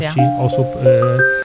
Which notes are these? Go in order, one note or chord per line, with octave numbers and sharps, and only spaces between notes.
D4 F5
C5
C5
D#6
G4 G6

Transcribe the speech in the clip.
ilości osób y,